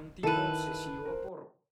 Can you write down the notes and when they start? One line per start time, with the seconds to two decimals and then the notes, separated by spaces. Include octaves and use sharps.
0.23 D#3 E4 A4 B4 D#7
1.05 A#4 C5